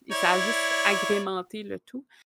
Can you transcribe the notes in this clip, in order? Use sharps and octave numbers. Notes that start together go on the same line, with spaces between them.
E4 C#5 D5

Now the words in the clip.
et ça a juste agrémenté le tout.